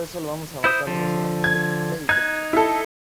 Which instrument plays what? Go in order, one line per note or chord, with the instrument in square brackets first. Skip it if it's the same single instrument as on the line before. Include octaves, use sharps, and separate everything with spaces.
[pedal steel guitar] E4 C5 D#6
D3 F3
[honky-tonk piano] G#6
[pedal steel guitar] D#4 F#6 [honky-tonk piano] G#6
[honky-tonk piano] E4 A4